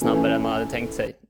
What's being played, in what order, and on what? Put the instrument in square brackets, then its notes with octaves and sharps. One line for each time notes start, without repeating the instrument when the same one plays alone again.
[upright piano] E3 C#4 E4 A4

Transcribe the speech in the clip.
snabbare än man hade tänkt sig.